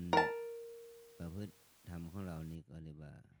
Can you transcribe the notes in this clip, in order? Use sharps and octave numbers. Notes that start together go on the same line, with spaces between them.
A#4 A5